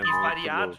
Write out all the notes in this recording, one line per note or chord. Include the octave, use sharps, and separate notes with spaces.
G#5 B5 C6 D#6 A6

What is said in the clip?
e Muito variado louco.